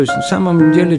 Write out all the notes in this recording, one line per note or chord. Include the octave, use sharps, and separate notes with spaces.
C#5 F5 F6
E3 D#4